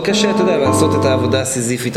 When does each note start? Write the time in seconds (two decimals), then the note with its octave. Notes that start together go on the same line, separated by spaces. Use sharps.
0.10 C3 G#3 A3
0.65 G2 D#4 C6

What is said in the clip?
קשה, אתה יודע, לעשות את העבודה הסיזיפית